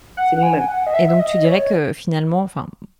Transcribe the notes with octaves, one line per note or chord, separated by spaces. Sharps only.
F#5
G#5
F#5
D#5
E5
E5
D#5
C#5